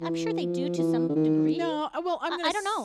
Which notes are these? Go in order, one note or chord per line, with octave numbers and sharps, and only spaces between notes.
E3
F3
E3
D3
D#3